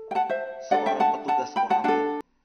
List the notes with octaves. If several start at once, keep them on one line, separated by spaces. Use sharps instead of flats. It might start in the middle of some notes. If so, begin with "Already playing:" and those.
Already playing: A4
G5
F#5 A5
C5 E5
D4 A4 D5 F#5
E5 G5
F#5 A5
F#5 A5
G5 B5
F#5 A5
D4 A4 F#5 A5